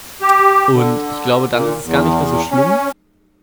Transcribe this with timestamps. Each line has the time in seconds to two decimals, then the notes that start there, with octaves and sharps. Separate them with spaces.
0.22 G4
0.74 D3
1.52 A#2
1.84 E2
2.51 C#4